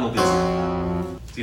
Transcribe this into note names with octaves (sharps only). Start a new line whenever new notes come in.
F2 F#3 C5